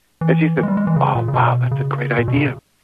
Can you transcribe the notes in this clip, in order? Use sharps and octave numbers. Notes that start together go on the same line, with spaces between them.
E3
E3
G#3
G3
G#3
E3
C#3
A#2
C#3
B2
C#3
A#2
B2
C#3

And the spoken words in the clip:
And she said, "Oh, wow, that's a great idea."